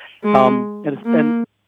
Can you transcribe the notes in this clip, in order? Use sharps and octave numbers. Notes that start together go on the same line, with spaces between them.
G#3
A#3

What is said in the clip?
um, and it's, and